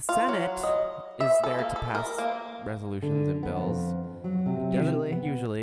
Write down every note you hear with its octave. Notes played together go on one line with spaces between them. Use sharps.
F4
F#3
D#5
E5
A4
A#3
A4
A#4
A#3
D3
B3
F2
F#3
C3
B3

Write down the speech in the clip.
Senate is there to pass resolutions and bills. It doesn't- Usually. usually